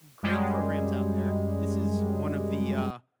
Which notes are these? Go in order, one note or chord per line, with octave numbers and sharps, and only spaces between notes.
F#2 G3 G#3